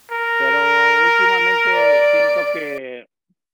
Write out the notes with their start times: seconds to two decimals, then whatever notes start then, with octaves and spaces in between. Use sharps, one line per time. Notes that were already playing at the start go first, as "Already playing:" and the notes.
0.11 A#4
1.75 D5